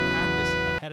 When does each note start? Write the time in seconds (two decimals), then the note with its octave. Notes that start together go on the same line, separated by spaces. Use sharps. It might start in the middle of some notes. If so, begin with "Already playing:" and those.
Already playing: E2 C#3 F#3 B3 E4 B4
0.24 E2